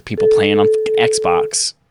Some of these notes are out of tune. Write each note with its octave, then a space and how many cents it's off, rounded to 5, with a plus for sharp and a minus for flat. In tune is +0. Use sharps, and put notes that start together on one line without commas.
A4 -15